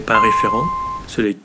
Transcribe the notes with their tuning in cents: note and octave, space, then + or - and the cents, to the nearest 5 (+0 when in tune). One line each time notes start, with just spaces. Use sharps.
G#5 -10 C6 +0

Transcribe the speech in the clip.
pas un référent, celui